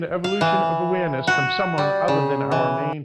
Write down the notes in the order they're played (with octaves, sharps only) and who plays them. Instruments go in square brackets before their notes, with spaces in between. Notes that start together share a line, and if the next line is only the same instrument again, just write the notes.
[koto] F5
E3
F#4
G3
C#3
E3